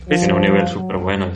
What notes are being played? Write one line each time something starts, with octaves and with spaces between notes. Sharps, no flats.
F3
F#3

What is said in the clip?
tiene un nivel súper bueno.